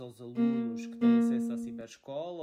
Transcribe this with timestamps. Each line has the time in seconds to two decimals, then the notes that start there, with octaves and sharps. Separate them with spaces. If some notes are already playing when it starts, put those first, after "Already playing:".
0.36 A#3
1.01 A#3